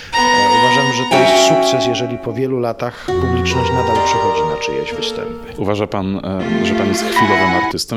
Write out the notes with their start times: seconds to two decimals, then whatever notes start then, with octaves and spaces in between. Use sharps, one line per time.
0.13 B3 A#5
1.11 C#4 F#4 E5 G5 G#5
3.08 F2 F#4
3.50 G4 A#4 B4 A#5
3.95 D5 D#5 C6
4.90 A#3 A4
6.39 A3 F4 G4
7.16 E4 F#5 G#5 B5 A#6